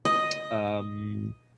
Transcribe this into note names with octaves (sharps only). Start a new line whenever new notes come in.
D#5